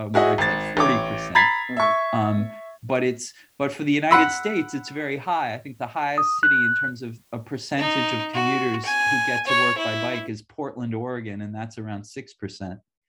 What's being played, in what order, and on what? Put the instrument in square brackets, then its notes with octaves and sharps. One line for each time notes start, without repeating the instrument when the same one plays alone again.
[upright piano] E4 F#4 G#4 D#5
G#1 A6
A1 C#5 D6
A#5 B5 G#6 A6 B6 C7
E5 C#6
[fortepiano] F#5 B5 E6
[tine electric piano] D#6
F#6
[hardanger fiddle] D#4
F#4
G#5
C#5
E4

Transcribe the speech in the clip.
um, where it's like forty percent. Mm-hmm. Um, but it's but for the United States, it's very high. I think the highest city in terms of a percentage of commuters who get to work by bike is Portland, Oregon, and that's around six percent.